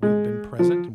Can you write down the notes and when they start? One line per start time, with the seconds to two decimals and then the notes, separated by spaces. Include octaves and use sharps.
0.02 G#3
0.59 F3